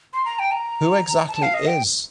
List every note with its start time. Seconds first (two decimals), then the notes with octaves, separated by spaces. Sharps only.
0.13 C6
0.25 A#5
0.39 G5
0.51 A#5
1.28 A5
1.42 F5
1.54 D#5
1.67 G5